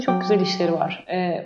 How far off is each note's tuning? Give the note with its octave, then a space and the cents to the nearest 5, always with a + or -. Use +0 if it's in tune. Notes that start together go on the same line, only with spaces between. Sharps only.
F#3 -20 G5 +0 D6 +0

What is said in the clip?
çok güzel işleri var. E,